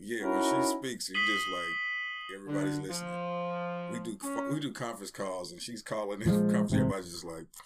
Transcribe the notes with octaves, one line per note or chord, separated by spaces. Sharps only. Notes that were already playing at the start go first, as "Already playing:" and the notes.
C#4 D#4 E4 F#4 A#4
D#6 B6 C7 D#7 F#7 G7
D3
F3
C#4
A#2 F3 G3 G#3
A1 G#2 C3